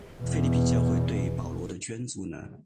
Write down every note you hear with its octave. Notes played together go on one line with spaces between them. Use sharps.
E2 B2